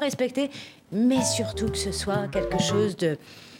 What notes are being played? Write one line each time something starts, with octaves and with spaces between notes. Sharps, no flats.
G#2 D5 E5 A5 A#5
D#2 G4
C#3 F#4
G1 F4 A#4 C#5 D5
E3 D5 F#5 A5
A2 F4 F#4 G#4